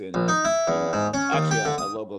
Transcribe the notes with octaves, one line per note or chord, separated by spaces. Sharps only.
A#1
D#4
E4
E2
G#2
C#4
D#2
G4
D3
D#6